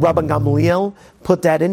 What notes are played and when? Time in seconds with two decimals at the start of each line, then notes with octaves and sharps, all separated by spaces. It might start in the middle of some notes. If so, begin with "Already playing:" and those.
Already playing: F1 E2 B2
0.31 A1 A2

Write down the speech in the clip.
Rabban Gamliel put that in.